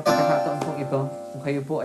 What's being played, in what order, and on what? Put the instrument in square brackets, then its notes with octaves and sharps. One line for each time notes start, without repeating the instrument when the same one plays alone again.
[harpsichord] C4 D4 F4 D5